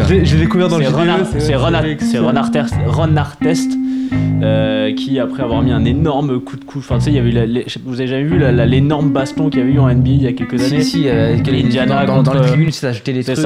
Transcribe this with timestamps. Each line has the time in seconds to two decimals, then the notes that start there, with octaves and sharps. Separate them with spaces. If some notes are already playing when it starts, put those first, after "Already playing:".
Already playing: F#1 E2 C3
0.09 F#3
0.26 G#3
0.44 A3
1.32 B1 A#2
2.01 A#3
2.71 G1 F2 D3
3.41 C4
4.11 G#1 G#2 C4
5.41 D4
5.51 F1 D#2 D3 C#4
6.91 B1 A#2
8.31 F#1 E2 C#3 C#4
8.92 D4
9.01 C#4
9.19 D4
9.37 C#4
9.54 C4
9.72 E1 D2 C3
10.41 B3
10.59 C#4
10.76 C4
10.94 C#4
11.11 G#1 G2 D3 C#4
11.29 D4
11.38 C4
11.47 C#4
11.64 A3
11.81 G#3
11.99 G3
12.16 D3
12.34 D3
12.51 D#3